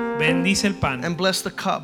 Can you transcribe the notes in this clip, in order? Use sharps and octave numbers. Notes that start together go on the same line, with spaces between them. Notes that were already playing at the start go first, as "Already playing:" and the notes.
Already playing: A#3
C4